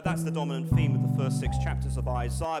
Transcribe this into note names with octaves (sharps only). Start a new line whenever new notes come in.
E3
B2 D3 F#3 G3
C2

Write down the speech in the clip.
that's the dominant theme of the first six chapters of Isaiah.